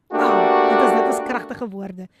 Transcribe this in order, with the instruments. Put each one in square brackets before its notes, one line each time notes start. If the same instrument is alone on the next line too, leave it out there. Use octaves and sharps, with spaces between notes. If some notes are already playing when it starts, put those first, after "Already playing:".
[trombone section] A3 A#3 D4 F#4 G4